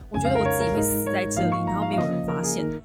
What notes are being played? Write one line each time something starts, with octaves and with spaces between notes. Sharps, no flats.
F2 C#3 G#3 C#4 G#5
F5
A#4
C#5
A#4
G#2 G#3 D#4 A#4
C#5
G#2 F3 A#3 D#4 F5
C#6
A#5
F5
F5
C#3 F3 A#3 C#4 D#5
A#4
G#4
D#3 A#3 D#4 A#4